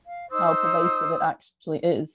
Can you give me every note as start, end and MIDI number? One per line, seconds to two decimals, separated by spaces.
0.06 0.29 77
0.31 1.26 63
0.31 1.26 72
0.31 1.26 87
0.31 1.26 88